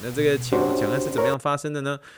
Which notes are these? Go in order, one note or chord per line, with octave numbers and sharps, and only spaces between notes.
B2
C#4 D4 F#4 G4 C5
A#4 C#5